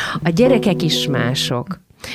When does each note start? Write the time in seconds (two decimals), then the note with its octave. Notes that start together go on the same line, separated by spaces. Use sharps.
0.22 D#3
0.46 B3 F#4 B4
0.69 D#3
0.92 B3 F#4 B4
1.16 D#3